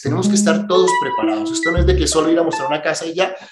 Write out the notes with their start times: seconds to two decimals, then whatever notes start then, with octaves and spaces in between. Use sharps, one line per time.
0.07 B2
0.24 G#3
0.74 A4
0.88 B5
1.23 E4
1.63 B6
1.77 C#2
2.12 D#5
2.53 A5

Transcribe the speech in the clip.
Tenemos que estar todos preparados. Esto no es de que solo ir a mostrar una casa y ya.